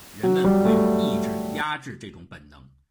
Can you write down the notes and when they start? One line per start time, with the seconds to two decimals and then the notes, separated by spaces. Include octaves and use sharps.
0.23 F#3
0.44 G3
0.65 A3